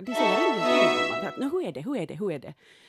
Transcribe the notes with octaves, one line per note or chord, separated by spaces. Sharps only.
D#4 F#4 A4 E5
B3 D#4 F#4 E5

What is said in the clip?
De säger ingenting om man. Att, "Nå, hur är det, hur är det, hur är det?